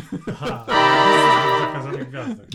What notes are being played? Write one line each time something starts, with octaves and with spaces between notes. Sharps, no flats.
D#3 G4 D5 E5 A#5 B5